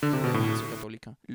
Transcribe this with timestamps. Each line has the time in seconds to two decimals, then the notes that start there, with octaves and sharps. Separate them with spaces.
0.03 D3
0.13 C3
0.24 B2
0.34 A2